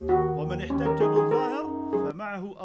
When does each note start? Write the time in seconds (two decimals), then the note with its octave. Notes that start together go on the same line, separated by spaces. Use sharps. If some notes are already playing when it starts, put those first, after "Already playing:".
Already playing: D#2
0.09 D#3 F#4
0.40 D#2
0.70 D#3 C#4
0.86 A#4
1.00 D#4 G#4
1.16 G#4
1.31 D#4 A#4
1.62 F#2
1.92 F#3 G#4